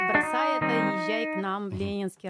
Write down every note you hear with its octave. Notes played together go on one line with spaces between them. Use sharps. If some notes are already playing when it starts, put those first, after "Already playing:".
Already playing: F#4
D4
D#4
D#3 G3 C4 D#4